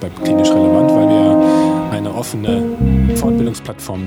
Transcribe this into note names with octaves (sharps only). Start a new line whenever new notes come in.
E3 F3 C4 D#4
A#3
C2
A#3
A#3